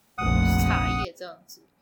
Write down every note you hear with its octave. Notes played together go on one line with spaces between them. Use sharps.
F1 A#1 F#5 D#6